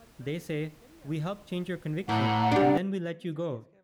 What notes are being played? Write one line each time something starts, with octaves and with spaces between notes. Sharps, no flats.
A2 E3 F#5 A#5
G3 D4